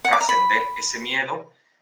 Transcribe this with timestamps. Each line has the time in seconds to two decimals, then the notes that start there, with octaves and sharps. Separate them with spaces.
0.05 F#5
0.13 D6
0.21 A#5
0.29 B5